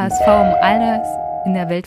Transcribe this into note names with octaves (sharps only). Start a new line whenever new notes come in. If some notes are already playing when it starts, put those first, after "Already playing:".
F#5
D#5
F5
F#5
G#5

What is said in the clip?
HSV um alles in der Welt